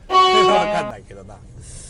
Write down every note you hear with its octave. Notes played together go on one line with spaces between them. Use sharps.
F#4
G#3